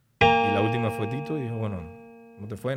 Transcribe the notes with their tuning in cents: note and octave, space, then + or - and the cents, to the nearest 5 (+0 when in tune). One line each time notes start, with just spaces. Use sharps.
A#3 -15 G5 +45 A#5 +0